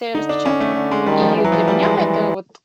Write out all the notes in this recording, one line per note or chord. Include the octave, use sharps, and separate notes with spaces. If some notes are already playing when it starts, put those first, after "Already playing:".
D3 D#4
D4
C#4
A3
D3
G#3
D#3 G3
F3
E3
F#3
F3
G3
G#3
E3 G3
G#3